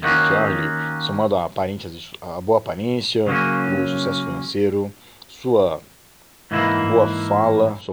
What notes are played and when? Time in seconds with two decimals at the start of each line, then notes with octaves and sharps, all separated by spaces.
0.02 D#3 A#3 C#4 F#4
3.26 C#3 F#3 A#3 C#4
6.51 G#2 E3 A#3 E4